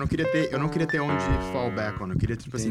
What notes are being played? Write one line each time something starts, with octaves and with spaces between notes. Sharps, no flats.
C5
D3
A6
F#2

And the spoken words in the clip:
não queria ter, eu não queria ter onde fall back on, eu queria, tipo assim,